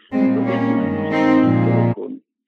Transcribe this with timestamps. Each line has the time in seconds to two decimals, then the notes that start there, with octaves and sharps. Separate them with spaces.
0.12 A#2 G3 G#3 C4
0.44 A#3 C#4
0.78 G2 D#3 G#3
1.10 C4 D#4
1.42 A#2 F3 G#3